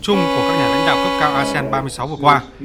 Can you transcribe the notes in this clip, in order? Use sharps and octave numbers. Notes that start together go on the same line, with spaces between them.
C#4 B4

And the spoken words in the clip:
chung của các nhà lãnh đạo cấp cao ASEAN 36 vừa qua.